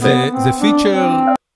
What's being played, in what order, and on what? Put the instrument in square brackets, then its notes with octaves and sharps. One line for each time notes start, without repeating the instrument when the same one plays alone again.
[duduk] B3
C4
D4
C4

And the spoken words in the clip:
זה, זה פיצ'ר...